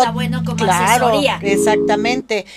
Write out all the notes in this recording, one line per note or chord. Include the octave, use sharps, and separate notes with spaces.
F#2 E3 A3
F#3 A3 C#4 E4 G#4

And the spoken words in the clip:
está bueno como claro, asesoría. Exactamente.